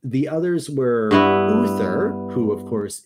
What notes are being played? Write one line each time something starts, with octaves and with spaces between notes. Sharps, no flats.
G2 B3 E4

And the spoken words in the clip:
the others were Uther, who, of course,